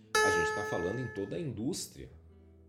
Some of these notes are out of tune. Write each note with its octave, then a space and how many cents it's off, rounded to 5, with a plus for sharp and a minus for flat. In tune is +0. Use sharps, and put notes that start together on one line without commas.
A4 -35